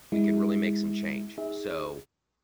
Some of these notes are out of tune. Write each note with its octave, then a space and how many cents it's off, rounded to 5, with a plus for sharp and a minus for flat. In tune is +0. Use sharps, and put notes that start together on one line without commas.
G#3 -25 E4 -30
D#4 +20 G#4 -20 E5 -25